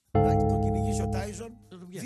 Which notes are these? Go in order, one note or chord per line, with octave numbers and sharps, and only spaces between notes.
G1 C#2 G#2 A4 F5 G5